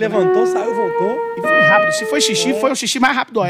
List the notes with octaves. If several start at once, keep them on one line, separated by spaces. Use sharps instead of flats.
F#4
A#4
D#5
A4